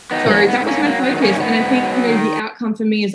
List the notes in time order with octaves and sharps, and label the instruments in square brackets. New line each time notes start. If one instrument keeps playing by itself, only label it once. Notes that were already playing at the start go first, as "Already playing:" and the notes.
[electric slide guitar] D#3 B3 D#4
A#3 C#4
G#2
B3
G#2
A#3 C#4
F#3 A#3
B3
D#3
B3
A#3 C#4
G#2
B3
G#2
F#3
D#3